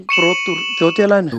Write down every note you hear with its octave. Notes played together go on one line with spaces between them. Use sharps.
C#6 C#7 E7 F#7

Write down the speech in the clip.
brot úr þjóðtíðalæginu?